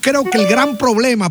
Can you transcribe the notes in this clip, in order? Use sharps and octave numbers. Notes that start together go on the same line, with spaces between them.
F#4
F#5
D5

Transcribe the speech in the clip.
creo que el gran problema